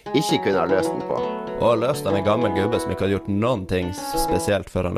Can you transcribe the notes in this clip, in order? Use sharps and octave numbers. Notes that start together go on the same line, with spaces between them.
G#3
F#3
F#3
E3
E3
F#3
F#3
B3
A3
F#3
D3
E3
G#3
B3
F#4
E4
D4
C#4
E3
E3